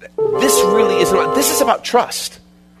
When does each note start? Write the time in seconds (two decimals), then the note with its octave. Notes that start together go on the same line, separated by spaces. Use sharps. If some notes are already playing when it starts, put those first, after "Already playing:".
0.18 A4
0.25 G#4
0.32 C4 F4 G4 A4 D5
0.44 G#4
0.56 B4
0.69 A#4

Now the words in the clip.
This really isn't this is about trust.